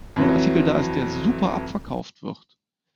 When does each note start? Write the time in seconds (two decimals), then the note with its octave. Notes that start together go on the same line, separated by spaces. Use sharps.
0.16 F2 E3 F#3